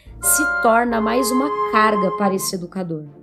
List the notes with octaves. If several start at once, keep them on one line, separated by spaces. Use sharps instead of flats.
F#3 G3 G4 F5 C6 F6
G#4 C6